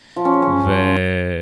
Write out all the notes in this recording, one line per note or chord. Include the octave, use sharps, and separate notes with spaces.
F3
C#4
G#4
C#4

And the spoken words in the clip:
ו...